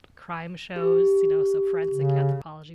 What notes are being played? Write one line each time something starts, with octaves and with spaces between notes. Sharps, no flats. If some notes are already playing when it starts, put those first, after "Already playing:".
G4
C#3